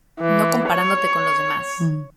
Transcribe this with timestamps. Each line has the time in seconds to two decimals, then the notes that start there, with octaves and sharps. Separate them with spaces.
0.20 E3
0.68 C#5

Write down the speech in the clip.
no comparándote con los demás. Mm.